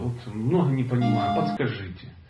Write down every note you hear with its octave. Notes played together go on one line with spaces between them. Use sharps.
G#3 D4 F5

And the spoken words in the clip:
вот много не понимаю, подскажите.